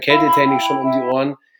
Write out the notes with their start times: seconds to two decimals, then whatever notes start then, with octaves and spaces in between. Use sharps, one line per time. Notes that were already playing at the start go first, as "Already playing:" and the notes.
0.10 E4 F5
0.47 G5
0.84 E5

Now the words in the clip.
Kältetechnik schon um die Ohren,